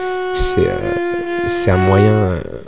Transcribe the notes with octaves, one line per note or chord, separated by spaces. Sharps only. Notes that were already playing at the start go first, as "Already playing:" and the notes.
Already playing: F#4
F4
F4
F#4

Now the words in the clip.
c'est c'est un moyen euh,